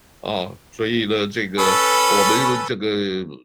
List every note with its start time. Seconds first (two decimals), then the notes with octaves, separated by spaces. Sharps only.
1.59 C#4 A4 B4